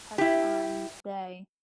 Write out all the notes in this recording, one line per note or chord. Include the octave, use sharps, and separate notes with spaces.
E4 G4